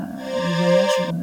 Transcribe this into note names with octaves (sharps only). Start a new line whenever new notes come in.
C5 D5 A#5 G#6 A6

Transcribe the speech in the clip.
les, voyages,